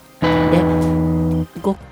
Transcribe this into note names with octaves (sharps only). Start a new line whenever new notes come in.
E2 D#4 B4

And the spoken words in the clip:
で5